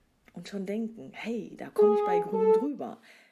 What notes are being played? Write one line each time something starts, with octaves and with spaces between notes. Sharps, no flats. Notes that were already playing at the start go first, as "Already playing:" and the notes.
G#4
A4